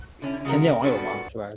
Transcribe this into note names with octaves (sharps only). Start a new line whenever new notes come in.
D3 C#4 E4
C#3 G#3 F#4 A#4
G3 B3 D4 F4 F#4 A4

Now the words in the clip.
先见网友嘛，是吧？